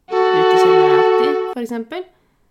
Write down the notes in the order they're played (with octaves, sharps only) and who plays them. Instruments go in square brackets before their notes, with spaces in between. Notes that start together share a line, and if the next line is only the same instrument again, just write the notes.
[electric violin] F#4 [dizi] A4